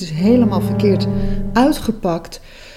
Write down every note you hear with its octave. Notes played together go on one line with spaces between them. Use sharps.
D2 A2 G3 G#3